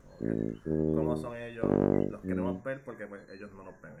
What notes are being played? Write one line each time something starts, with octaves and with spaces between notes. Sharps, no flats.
A1
D#2
G1
F#2